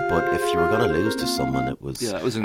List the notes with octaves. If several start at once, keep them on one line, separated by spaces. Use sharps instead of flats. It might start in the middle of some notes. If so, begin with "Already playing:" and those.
Already playing: F4 G4 F5
G#4 C5
F4 G#4
F4 G#4
G4 F5
E4 C5
E4
C#4 C5
C4 A#4
A#3
C4 F4
C4 F5
F5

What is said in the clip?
But if you were going to lose to someone, it was Yeah, that was an